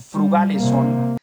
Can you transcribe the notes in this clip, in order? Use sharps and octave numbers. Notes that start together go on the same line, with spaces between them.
G3
C3 A#3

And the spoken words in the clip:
frugales, son,